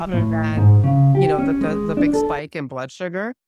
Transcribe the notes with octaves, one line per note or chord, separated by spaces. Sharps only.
A2
G#2
C#3
G4
C#4
G#3
D4
A4